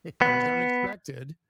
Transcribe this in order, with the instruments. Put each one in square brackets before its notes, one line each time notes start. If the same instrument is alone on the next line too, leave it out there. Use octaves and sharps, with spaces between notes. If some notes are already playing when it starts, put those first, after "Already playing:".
[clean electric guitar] B3